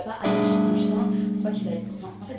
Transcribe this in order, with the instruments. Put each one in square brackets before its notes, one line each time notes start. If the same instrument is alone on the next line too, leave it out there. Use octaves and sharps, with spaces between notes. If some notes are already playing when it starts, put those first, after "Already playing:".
[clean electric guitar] G3 A3 D4 G#4 D5 E5